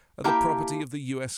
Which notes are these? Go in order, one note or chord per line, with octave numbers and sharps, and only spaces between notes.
A#3 E4 G4 G5 A5 A#5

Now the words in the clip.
are the property of the U.S.